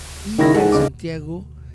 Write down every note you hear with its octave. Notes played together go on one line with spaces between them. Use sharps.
C#2 D#3 E4 A#6
G#2 G#4 A4 F#5
C#2 D#5 D6